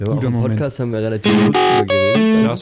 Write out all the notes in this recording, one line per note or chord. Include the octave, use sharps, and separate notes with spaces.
A2 G#3
F#4 G#4
C#5
A3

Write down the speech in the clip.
Ja, Guter im Moment. Podcast haben wir relativ kurz drüber geredet. Ja, damals.